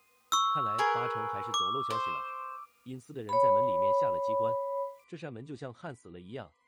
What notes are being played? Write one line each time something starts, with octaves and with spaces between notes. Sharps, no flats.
C#6 E6
G#4 A#4 B4
D6
C5
C#5 B5